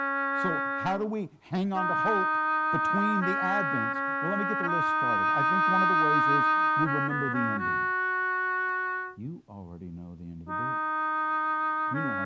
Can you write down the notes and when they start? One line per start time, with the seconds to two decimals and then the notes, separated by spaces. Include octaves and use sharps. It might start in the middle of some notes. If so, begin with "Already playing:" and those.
Already playing: C#4
1.76 D#4
3.22 C#4
3.94 C#4
4.62 C#4
4.67 D#4
6.86 C#4
7.09 B3
7.33 C#4
7.58 F#4
10.49 D#4
11.94 C#4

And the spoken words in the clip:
So, how do we hang on to hope between the Advents? Well, let me get the list started. I think one of the ways is we remember the ending. You already know the end of the book, you know how